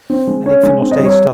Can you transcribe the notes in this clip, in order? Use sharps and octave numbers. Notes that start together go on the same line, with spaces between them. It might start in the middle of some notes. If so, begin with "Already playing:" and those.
C4
G#3
C#4 C#5
G#3
C4
D#5
G3
C#5